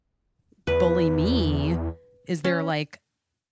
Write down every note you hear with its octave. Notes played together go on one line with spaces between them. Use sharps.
E2 B4
C#4